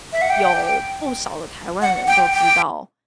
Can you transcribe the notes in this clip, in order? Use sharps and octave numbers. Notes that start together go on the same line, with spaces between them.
E5
F#5
G5
F#5
G5
G5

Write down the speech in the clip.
有不少的台湾人都知道，